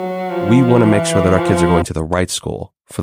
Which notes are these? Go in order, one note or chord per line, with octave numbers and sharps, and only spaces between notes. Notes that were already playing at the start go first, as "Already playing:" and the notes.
Already playing: F#3
F3
E3
F3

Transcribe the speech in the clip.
we want to make sure that our kids are going to the right school for